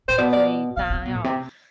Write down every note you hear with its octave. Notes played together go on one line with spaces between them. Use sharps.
A2 C5
B2 D5
D5
C3 F5
C3
B2
A2
C3